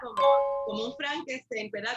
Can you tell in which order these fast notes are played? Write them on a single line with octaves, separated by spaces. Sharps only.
C6 C#5 G#5